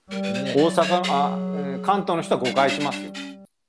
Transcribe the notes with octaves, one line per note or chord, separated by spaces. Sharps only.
G3 A#4
B4
C5
D#5
F#3 D5
C#5
G#4
G3
D#4
D#4
D4
D4
D4
C#4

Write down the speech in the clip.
ね大阪のあ、えー関東の人は誤解しますよ。